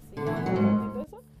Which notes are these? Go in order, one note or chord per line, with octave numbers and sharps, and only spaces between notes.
D3
E3
B3
F#3
G#2